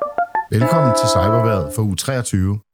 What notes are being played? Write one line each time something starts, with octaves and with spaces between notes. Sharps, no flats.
D4 E4 C5 A6